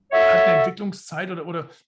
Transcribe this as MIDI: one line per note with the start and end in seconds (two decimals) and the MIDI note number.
0.12 0.64 66
0.12 0.64 69
0.12 0.64 73
0.12 0.64 76